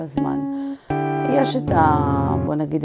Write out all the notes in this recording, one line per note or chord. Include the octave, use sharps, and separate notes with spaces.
C#4
D3 E4 G4 G5
F2 A2 C3 F3 C#4